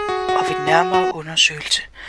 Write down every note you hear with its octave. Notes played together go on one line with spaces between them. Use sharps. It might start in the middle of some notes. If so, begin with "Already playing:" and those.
Already playing: G#4
F#4
F#4
F#4
F#4
F#4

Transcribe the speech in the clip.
Og ved nærmere undersøgelse